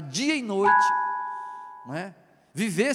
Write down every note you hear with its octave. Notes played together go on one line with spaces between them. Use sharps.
G#5 A5 B5 F#6 G#6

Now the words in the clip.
dia e noite, não é? Viver